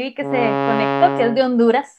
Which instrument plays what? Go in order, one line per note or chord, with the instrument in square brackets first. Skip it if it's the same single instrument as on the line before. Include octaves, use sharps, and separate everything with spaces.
[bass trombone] C#3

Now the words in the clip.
vi que se conectó, que es de Honduras,